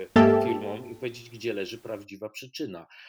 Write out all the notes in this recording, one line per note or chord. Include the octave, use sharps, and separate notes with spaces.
G#2 A#3 G4 A4 E5 A5